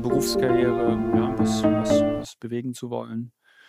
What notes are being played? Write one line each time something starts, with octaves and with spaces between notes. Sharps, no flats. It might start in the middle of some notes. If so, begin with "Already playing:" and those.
Already playing: A#2
G3 F4
G3
F4
A#2
A2
A2
A2
A2 D#4
A2 D4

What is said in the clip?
Berufskarriere, ja, was, was, was bewegen zu wollen.